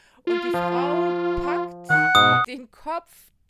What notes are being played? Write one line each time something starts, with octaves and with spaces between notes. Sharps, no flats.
F4
F3
D#3 F#5
G#2 B2 D#6